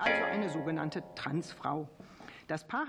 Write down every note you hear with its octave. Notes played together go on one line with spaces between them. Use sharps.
F2 C#4 F4 G#4 D5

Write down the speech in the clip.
also eine sogenannte Transfrau. Das Paar